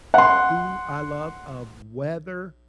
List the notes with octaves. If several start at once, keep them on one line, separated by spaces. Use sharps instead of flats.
F#5 C6